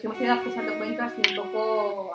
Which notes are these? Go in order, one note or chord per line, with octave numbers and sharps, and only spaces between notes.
F#4
D#4
F#4